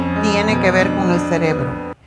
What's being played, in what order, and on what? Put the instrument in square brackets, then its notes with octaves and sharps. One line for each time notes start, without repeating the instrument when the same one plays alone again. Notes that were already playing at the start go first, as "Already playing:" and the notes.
Already playing: [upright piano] F2 [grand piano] C#4
[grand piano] G#3
B2
D4
D4
B3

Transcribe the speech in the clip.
tiene que ver con el cerebro.